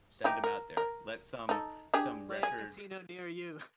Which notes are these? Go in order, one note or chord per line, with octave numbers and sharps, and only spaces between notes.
E3 D#4 G4
A#4
A#4
D#4 A4
D4 G4 G#4
G#4